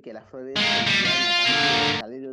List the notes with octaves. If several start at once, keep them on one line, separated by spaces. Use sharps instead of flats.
G#3 A#3
G3
F4
D3 A#3